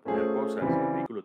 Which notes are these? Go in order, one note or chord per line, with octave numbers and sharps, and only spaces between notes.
A3 C#4 F4 G#4 C5
C#3 E3 G3 C4